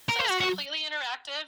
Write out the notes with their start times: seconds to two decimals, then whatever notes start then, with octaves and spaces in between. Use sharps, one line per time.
0.09 A#4
0.19 C5
0.29 F#4
0.40 F#4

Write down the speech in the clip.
So it's completely interactive.